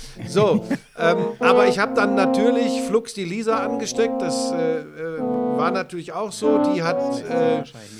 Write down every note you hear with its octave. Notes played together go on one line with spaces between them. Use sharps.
A2 F3
G#3 A#3
A3 B3
B2 A#3 C4
B2 B3 C#4
A#3 C4
A#2 F3 A3 B3
C4 D4
B2 B3 C#4
A#3 C4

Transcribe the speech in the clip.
So, ähm, aber ich habe dann natürlich Flux die Lisa angesteckt. Das äh, äh, war natürlich auch so. die hat äh,